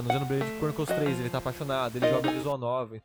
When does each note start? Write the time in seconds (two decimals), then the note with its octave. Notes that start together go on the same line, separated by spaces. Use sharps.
0.10 F#5
0.41 A3
0.88 F3 F#4 D#5
1.06 F3
2.02 D#4 F4 A#4 D#5
2.24 D#4 A4 G#5